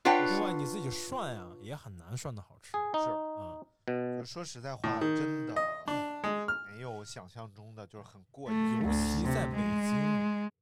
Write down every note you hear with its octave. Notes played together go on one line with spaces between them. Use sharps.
D4 F4 B4 C#5 F#5 G5
G#4
D#4
B2
A2
D#3
D#5
D4
G#3
F6
A3
D2
C3
G#3